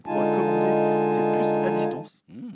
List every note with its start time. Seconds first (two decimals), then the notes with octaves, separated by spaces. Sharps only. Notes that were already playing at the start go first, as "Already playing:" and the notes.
0.07 D3 G#3 D#4 F4 G#5 A5